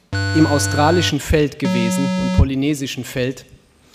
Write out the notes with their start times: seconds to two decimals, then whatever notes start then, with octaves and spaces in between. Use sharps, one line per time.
0.13 G2 F#6
1.65 F#3